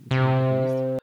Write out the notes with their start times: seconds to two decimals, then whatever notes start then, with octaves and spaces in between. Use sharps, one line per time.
0.11 C3